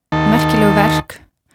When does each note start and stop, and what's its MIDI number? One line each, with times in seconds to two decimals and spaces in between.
0.12 0.99 39
0.12 0.99 51
0.12 0.99 81